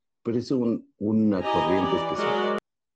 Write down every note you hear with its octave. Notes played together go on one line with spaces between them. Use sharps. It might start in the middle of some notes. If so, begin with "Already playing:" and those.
E4 G4 D#5 G#5 A#5
E3 D5
F#3 G#3 F#4 A#4 D5 D#5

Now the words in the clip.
pero es un, una corriente específica.